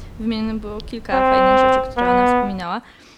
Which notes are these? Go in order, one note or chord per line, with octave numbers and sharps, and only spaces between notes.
C4
B3